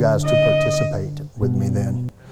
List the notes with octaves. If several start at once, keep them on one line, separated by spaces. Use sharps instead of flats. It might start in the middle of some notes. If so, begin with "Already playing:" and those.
Already playing: D3
D#5
B2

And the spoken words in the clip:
guys to participate with me then,